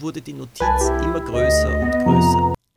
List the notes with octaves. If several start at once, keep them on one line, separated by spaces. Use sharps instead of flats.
C2 B4 G#5 A5
E4 G4
D2 D#5
B3
F2 C3 A#5